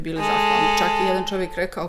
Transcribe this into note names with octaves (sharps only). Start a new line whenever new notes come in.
G#3 A4